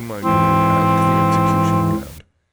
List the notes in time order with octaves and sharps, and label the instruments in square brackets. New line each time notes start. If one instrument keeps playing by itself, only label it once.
[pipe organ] G#2 E3 [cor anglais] C4